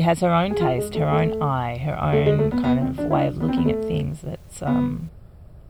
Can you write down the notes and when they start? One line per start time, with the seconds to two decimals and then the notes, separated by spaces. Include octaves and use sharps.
0.51 G#4
0.61 F4
0.78 G#3
0.95 A3
1.12 A3
2.13 A3
2.26 G#3
2.39 A3
2.52 B3
2.64 B3
2.81 C4
2.98 D4
3.11 E4
3.15 D4
3.40 B3
3.48 C4
3.57 B3
3.66 A3
4.67 B3